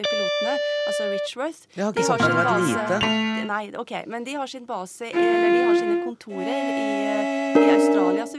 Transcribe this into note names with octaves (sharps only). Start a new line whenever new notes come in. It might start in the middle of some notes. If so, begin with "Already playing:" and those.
D5
A#4
A#2 F6
A3 F7
F4
C#4 E5
D4 A#4